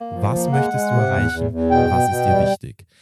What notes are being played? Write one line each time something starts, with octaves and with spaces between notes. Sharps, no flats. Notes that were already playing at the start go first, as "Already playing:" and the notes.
Already playing: A#3
F3
A#3
G#3 F#5
G#3
C3
E2
E2
E2
B2 G5
B2
B2
G3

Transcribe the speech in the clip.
Was möchtest du erreichen und was ist dir wichtig?